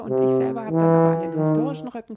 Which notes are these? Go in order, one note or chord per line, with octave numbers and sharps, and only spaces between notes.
C3
E3
D#3